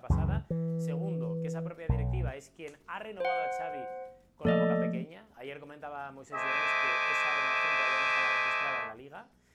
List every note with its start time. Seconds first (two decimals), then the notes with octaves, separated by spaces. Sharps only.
0.09 C#2 F#2 C#3 E3
0.50 E3
1.89 B1
3.20 C5 F#5
4.45 F3 A3 A#3 A4 D5 D#5
6.34 A3 C5 D#5 E5 G#5 D6